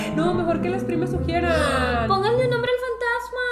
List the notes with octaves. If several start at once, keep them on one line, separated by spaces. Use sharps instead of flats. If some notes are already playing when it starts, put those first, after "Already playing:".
Already playing: D#3 G#3 A3
E3 G3
G#3
A#2 A3
C4
G3
B3
A#3
C#3
E2 C4
B3
E2
C4
D#2 C4
B3
D#2 A3
A3
B2
B2
C#3